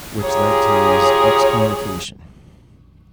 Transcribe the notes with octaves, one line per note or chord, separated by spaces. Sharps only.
F4 G4 G#4 C#5 A#5